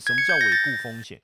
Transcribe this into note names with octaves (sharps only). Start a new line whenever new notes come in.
G#6
C#7
G6
A#6
A6